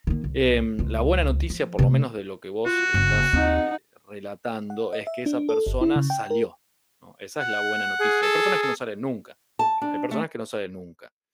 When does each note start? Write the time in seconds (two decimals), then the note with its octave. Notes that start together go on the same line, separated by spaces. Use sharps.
0.07 D#3 A#3
0.24 C2
0.79 C#2 F4
1.50 F3
1.79 C3 A3
2.66 F4 F#4
2.94 F#1 G2
3.33 D#2 C4 D#4 F#5
4.70 F#5
4.93 D#5
5.07 E5
5.26 D4
5.49 A4
5.67 G1
5.81 E4
5.96 C#3
6.10 G5
6.30 A#4
7.40 F#5
7.99 G#4
8.22 A4
8.62 A4
9.59 A5
9.82 D4
10.11 A3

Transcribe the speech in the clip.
Em, la buena noticia, por lo menos de lo que vos estás eh, relatando, es que esa persona salió. Esa es la buena noticia. Hay personas que no salen nunca. Hay personas que no salen nunca.